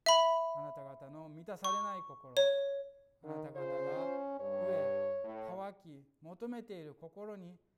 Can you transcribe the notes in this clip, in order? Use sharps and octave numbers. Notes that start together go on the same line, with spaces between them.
E5 B5
C#6
C#5
D#3
C#3 F4 C5
C#4
G2 C#5
A2